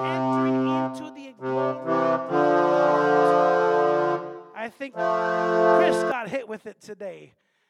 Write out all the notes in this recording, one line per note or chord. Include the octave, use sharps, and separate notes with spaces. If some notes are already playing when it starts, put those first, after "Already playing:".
Already playing: C3
C3
C3 E3
D3 F3
F3 A3